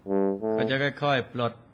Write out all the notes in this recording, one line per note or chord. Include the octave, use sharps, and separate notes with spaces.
G2
A2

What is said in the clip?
ก็จะค่อยๆ ปลด